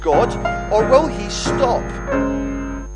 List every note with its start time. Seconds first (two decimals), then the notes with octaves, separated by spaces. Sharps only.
0.12 C2 A#2 F3 G#3 F#5
0.45 F5
0.78 C2 A#2 F3 G#3 D#5
1.45 C2 A#2 F3 G#3
2.07 C#5
2.12 F#2 C#3 G#3 C5